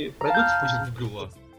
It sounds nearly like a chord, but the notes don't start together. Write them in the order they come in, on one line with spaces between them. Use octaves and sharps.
A#5 A5 F5 G6 F6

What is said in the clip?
пройдутся. В глаз